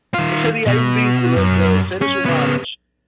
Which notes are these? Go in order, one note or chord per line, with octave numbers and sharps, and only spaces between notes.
D#3 F4
B2
F#2
C#4
C#3 B3